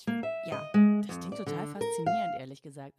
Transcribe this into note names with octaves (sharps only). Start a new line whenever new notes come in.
A#3
E5
D#5
G#3
F2
D5
D3
A#4
F5